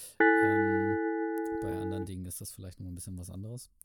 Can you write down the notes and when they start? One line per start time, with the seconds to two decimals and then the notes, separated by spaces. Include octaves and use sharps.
0.20 E4 A4 G#5 F#6 A6 B6